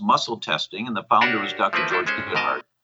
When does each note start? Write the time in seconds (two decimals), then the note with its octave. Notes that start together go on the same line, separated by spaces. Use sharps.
1.21 D4 F#4 G4 A#4 C#5 F#5
1.73 F3 A3 A#3 C4 E4 B4
1.91 G3 D4 E4 A4
2.07 G#3 C#4 C5
2.35 G#2 B2 A#4 D#5 A5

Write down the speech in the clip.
muscle testing, and the founder was Dr. George Goodheart.